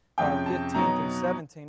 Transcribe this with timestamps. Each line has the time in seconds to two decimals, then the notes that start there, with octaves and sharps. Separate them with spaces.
0.18 F2 C3 F3 G#3 C#4 G5
0.46 A5
0.74 B2 F#3 B3 D#4 A#5